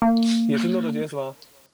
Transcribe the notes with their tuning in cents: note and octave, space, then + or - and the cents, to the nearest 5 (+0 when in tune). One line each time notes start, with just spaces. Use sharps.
A#3 -25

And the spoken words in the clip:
也是 Node.js 吗？